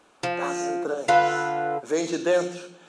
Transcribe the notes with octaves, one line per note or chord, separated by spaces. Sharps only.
F3
D3 F4 A4 B4